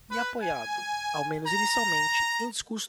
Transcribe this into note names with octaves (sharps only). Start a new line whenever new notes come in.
B4
G#5
A#5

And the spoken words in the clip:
e apoiado, ao menos inicialmente, em discurso